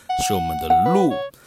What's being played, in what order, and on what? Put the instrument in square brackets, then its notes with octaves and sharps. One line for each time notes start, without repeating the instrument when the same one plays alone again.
[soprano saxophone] F#5
[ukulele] F#5
[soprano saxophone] B4
C#5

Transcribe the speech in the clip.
是我们的鹿。